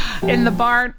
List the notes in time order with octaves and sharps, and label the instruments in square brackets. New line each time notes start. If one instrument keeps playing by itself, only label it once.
[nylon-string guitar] A#2 F3 C4 G4 G5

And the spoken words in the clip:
In the barn.